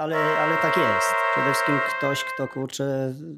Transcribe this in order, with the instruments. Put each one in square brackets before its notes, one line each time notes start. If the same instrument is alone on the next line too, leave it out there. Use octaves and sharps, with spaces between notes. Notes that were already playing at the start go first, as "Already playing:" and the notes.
[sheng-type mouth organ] A#4 C#5 E5 [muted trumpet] C5